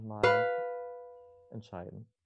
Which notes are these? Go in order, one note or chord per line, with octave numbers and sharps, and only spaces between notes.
B4 F5